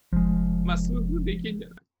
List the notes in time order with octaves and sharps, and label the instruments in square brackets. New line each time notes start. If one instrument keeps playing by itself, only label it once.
[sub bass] F1 [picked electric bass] F3 G#3